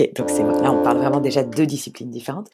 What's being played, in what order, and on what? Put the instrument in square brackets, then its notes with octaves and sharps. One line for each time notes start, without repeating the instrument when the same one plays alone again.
[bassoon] F2 [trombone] D4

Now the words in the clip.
Donc là on parle vraiment déjà de deux disciplines différentes.